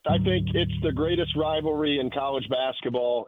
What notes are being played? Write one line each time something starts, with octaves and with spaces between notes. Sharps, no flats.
D2 G#2 F#3